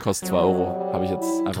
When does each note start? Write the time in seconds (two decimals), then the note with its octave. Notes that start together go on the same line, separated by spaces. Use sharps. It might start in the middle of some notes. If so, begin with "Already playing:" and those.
0.23 F2 F#3
0.75 G3
1.19 E4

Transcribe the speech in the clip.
Kostet zwei Euro, habe ich jetzt einfach.